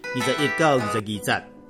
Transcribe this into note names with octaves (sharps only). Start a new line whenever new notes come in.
B4
A4 E5 F#5 G5
G4
B2 G#3